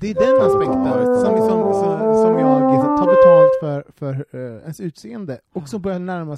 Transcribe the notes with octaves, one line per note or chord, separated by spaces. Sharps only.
C5
G4
C4
B3
A3
G3
A3
C4
C4
D4
C5